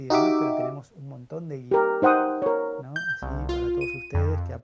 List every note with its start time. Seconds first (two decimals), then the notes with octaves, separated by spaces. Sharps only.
0.10 D#4 F#4 G4 E5 D6
1.71 G4 A#4
2.02 D#4 C5 F#5 G5 D#6
2.42 A#4 C#5
2.96 G6
3.22 C2
3.49 F4
3.81 D#7
4.14 F2